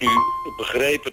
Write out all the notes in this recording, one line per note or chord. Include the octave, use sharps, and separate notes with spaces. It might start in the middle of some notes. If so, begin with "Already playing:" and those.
C#6
C6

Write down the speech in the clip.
nu begrepen